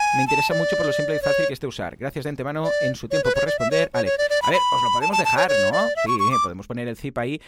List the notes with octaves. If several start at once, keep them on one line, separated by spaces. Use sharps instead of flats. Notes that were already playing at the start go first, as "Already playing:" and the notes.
Already playing: G#5
A5
D5
C#5
D5
C#5
B4
C#5
D5
E5
C#5
C#5
C#5
D5
D5
B5
B5
A5
A5
A5
C#5
C#5
D5
E5
C#6
C#6
D6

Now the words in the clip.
Me interesa mucho por los simple y fácil que esté usar. Gracias de antemano en su tiempo por responder, Alex. A ver, os lo podemos dejar, ¿no? Sí, eh, podemos poner el zip ahí.